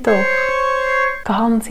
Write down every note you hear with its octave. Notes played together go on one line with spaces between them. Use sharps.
C5 C#5 C#6